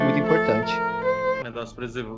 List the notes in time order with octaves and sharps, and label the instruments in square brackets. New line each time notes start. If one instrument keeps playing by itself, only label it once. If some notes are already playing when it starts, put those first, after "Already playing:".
Already playing: [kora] F3 A3 [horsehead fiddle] D4
[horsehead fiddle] A4
A#4
C5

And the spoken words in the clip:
muito importante. É, nós,